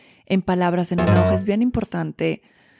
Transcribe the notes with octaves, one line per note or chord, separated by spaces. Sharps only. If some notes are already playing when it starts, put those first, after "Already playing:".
E2
G#2
F#2